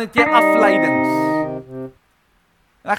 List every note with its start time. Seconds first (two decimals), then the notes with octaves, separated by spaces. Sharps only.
0.18 D4
0.26 G3 D#4
0.54 C4
0.81 C3
1.08 D#3
1.35 C3
1.62 C3